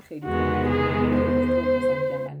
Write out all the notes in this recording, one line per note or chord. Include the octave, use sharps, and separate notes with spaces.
E2 C3 D#3 G#3 B3 F#4
G#4
C5